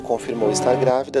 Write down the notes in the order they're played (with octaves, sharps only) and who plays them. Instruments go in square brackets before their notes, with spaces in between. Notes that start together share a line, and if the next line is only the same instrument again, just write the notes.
[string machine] C#3 D4
[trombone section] F#3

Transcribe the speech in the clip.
confirmou estar grávida,